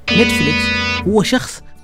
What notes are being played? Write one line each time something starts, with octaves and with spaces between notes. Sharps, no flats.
F2 G#3 A#3 B3 D5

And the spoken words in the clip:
Netflix هو شخص